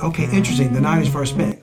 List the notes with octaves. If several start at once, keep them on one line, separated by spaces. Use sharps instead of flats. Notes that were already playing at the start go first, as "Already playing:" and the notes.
B2
B3
G#3
C#3
G#3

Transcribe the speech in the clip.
Okay, interesting. The night is far spent.